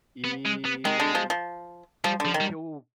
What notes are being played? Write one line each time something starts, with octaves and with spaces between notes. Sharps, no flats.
B3
G#3
B3
D#3 G#3
D3
F3
F3
F3 G3
D3
F3
D#3
G3